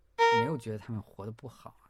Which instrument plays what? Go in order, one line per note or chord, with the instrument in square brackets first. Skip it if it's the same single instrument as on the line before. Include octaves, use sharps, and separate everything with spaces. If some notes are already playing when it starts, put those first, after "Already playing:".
[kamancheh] A#4